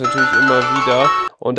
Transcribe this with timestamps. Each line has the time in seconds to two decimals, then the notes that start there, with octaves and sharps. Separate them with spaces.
0.04 D4 E6
0.18 F#6
0.23 D4
0.33 F#6
0.42 D4
0.48 E6
0.61 A4 D6
0.76 C#6
0.82 A4
0.91 C#6
1.00 F#4 E6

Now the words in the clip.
natürlich immer wieder. Und